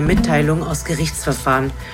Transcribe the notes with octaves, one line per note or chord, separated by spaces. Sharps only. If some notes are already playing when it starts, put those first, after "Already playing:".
D3
A3
A#3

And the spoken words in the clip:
Mitteilung aus Gerichtsverfahren.